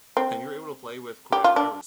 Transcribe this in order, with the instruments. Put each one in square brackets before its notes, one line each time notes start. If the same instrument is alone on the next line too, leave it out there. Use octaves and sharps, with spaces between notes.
[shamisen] C4
G4
F4
D4